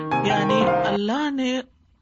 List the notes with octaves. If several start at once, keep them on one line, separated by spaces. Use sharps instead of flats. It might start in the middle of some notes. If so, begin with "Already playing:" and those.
Already playing: D#3
C3 G#5
G#5
G5
D#3
C5
C2
F5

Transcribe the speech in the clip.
یعنی اللہ نے